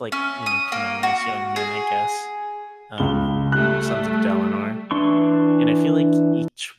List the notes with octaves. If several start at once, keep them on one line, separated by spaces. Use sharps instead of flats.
C#4
D#6
A#3
F#4
G#4
C#2 G7
G3 A3 F#6
E3 D4 C6 C#6